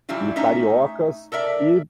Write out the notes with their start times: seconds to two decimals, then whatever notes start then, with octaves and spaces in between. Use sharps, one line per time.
0.09 E3 F#3 G3 E4 F4
0.36 A3 C#4 D#4 E5
1.32 A4 A#4 D5 E5